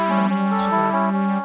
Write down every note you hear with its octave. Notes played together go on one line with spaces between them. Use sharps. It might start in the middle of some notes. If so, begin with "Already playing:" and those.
Already playing: G3 E4
C#4
C#4
A4
E4
C#4
C#4